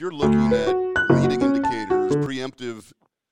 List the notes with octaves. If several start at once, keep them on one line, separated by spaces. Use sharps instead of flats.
D2
B4
F#4
F#6
F#1
F#4
C#4
A5
F#4
D3